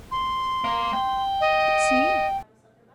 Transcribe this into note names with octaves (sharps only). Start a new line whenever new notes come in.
C6
A#3
G5
D#5